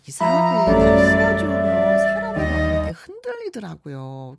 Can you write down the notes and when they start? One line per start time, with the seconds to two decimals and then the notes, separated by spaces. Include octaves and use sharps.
0.21 F3 E5 A#5 B5
0.67 A1 F#2 F#3 G3 A3 D5
1.64 D5
2.36 D#2 D#5